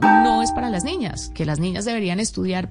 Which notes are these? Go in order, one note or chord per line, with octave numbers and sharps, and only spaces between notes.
D#4 G4 A5